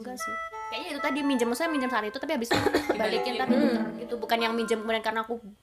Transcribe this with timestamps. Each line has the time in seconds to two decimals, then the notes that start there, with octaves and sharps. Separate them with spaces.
0.19 E5
0.52 A4
0.98 E5
1.17 A5
1.66 C5
2.52 D4 G#5
2.83 C7
3.13 G4 B4 F#5 G#5
3.48 A3 A#3 E4 D5
4.39 C6 F6 G6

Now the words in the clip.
enggak sih kayaknya itu tadi minjem maksudnya minjem saat itu tapi habis itu balikin ntar ditukar gitu. Bukan yang minjem kemudian karena aku